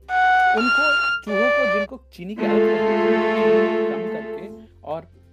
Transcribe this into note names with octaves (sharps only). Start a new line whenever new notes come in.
F#5
F6
D5
G#3 A3 F4 A4